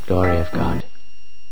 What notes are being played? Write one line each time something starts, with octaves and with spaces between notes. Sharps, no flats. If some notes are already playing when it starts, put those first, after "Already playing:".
G#4
D#5 G5 D6 E6 A6 B6
A#1 F2 B2 E3 F3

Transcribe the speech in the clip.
glory of God.